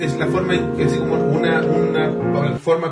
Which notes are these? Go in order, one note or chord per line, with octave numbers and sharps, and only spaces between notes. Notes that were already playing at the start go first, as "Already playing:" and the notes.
Already playing: C3 D#3 A#3 F4
C3 D#3 A#3 F4
C3 D#3 A#3 F4
C3 D#3 A#3 F4
C#3 F3 A#3
C#3 F3 A#3
C#3 F3 A#3
C#3 F3 A#3
A#2 F3 A#3 F4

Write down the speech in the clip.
es la forma, en que- así como una, una forma